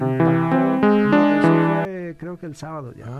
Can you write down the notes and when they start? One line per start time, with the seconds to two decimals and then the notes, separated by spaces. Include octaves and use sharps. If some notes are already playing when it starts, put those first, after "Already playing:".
Already playing: C3
0.20 E3
0.51 C4
0.83 G#3
1.12 D4
1.44 E3